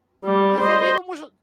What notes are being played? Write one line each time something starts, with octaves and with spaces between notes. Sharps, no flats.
G3
C5 D#5